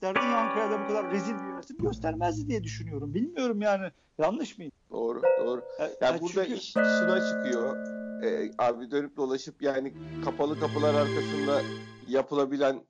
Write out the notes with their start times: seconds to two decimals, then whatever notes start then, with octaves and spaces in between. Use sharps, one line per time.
0.16 C#4 G4 B4 C#5 D5
1.79 A#1 A2
5.23 B4 C5 D5 F5 A#5
6.76 A3 C5 D5 D#5 F#6 B6
9.86 D#2 E4
10.43 A2 G4 C6 G#6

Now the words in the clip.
derdi. Yankaya da bu kadar rezil bir yönetim göstermezdi diye düşünüyorum. Bilmiyorum yani yanlış mıyım? Doğru doğru. Yani, yani burada çünkü... iş şuna çıkıyor. Ee, abi dönüp dolaşıp yani kapalı kapılar arkasında yapılabilen